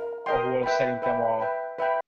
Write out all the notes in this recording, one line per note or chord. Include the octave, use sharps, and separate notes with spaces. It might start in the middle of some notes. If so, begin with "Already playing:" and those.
Already playing: A#4
A#4 D#5 G5 C6
B4 E5 G5 B5
B4 E5 G5 B5
B4 E5 G5 B5
B4 E5 G5 B5